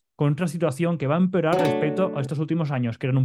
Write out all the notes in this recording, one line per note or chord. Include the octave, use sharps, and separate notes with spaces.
F#3
D4
A3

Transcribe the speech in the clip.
contra una situación que va a empeorar respecto a estos últimos años, que eran un